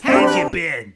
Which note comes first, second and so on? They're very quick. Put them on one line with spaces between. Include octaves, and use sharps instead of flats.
C4 D4 G4